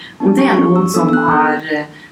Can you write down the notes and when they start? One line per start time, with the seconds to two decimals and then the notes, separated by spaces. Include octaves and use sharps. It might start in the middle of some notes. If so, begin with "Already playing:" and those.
0.20 B3 D4 G4 A5
0.39 C#6
0.57 C#6
0.76 E6
0.94 B3 D4 A4 E6
1.09 E6
1.13 F#6
1.31 G6